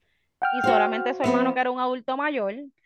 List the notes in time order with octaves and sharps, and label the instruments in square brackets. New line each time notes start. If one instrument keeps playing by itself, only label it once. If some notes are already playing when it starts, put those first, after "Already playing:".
[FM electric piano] F#5 G5 F6
[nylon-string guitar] F#4 C5 F5
[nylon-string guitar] F3 B3 C4 [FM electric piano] B4 E5